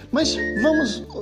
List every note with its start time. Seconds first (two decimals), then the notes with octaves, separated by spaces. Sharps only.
0.20 F3 A3 D4
0.38 A#6
0.56 A6
0.73 G#6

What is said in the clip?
Mas vamos